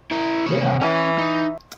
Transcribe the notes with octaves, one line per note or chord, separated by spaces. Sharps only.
E4 A#4
C3 C#5
E3 C#4
D#4